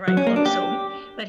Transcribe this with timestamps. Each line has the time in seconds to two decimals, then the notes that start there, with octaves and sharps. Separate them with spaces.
0.08 F#3
0.17 C#4
0.27 A#3
0.36 D4
0.46 G4